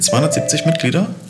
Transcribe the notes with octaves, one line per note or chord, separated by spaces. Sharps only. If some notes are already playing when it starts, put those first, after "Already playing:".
D5
C5
D5
E5
E5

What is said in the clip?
270 Mitglieder